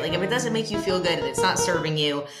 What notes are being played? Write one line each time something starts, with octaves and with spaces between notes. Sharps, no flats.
F#2 D#3 D#4
E4
G#4
A#4
A#4
A#2 A#4
A#4
B4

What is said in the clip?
Like if it doesn't make you feel good and it's not serving you,